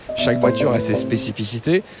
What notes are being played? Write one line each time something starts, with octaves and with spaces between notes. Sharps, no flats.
D#5
B2 D5 E5
A2 C5
B4 C#5
A2
B4
C3 C5